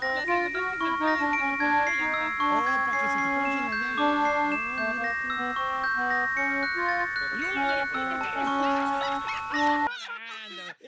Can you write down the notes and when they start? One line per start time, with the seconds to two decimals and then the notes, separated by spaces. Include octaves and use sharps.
0.01 C4 A#6
0.28 F4 D7
0.55 F#4 F6
0.80 E4 C#6
1.00 D#4
1.07 A#6
1.21 D4
1.33 D7
1.40 C#4
1.60 D4 G#6
1.87 C7
2.00 D#4
2.14 E6
2.40 D4 C#6
2.66 C4 G#6
2.93 C#4 C7
3.18 C7
3.45 E7
3.72 G6
3.98 D4 D6
4.25 C7
4.52 E7
4.77 A3 G6
4.97 A#3
5.04 A#6
5.30 E6
5.37 B3
5.56 C4 C#6
5.84 G6
5.97 B3
6.10 A#6
6.36 C#4 C#7
6.63 F#6
6.76 F4
6.89 A6
7.16 F#6
7.42 C#7
7.55 C#4
7.69 F#6
7.94 C4 E6
8.21 A5
8.34 C#4
8.47 C#6
8.74 A5
9.01 E6
9.27 A5
9.53 D4 A#6